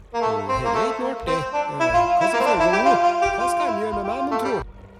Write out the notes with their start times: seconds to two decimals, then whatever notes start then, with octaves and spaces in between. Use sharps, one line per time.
0.14 A#3
0.21 A3
0.48 C4
0.65 A#3
0.74 A3
1.00 A#3
1.27 C4
1.53 D4
1.80 E4
1.94 F4
2.07 F4
2.20 E4
2.33 A#3
2.40 C4
2.46 D4
2.60 E4
2.73 G4
2.85 F4
3.03 F4
3.21 G4
3.39 F4
3.58 F4
3.66 E4
3.92 F4
4.04 G4
4.19 F4
4.31 A3
4.45 G3